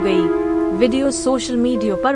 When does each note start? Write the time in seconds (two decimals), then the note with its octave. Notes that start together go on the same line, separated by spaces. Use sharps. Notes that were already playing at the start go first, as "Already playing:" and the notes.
Already playing: E4 F4 G#4
1.75 C5